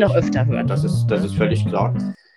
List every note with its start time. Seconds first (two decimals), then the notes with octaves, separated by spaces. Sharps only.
0.07 B2
0.22 G#3 B3 D4
0.36 A#2
0.51 F3 A#3
0.65 C3
0.79 D#3 F#3
0.93 A#2
1.08 F#3 A3
1.22 G2
1.37 E3 G3
1.52 G#2
1.66 F3 A3 C4
1.80 B2
1.94 G3 B3